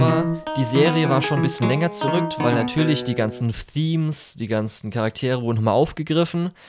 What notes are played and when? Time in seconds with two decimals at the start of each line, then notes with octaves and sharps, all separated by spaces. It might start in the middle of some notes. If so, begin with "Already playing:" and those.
Already playing: D#4
0.08 E3 D#5
0.47 D#4
0.75 E3
0.85 D#3 B3
1.05 E3
1.11 D#3
1.24 G#4
1.37 E3
1.62 F#3 G#3
2.01 D#4
2.08 D#3
2.14 E3
2.40 D#3 B3
2.51 C#3
2.59 B2
2.78 B2